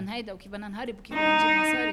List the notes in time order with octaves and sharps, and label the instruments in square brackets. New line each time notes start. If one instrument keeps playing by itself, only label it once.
[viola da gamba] D#4